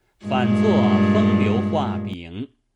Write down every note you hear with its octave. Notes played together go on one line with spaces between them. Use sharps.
G2 A#2 G#3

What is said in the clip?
反作风流画饼，